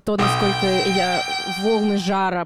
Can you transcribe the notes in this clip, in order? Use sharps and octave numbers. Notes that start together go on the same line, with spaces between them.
B1 G5 D#6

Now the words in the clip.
то, насколько я волны жара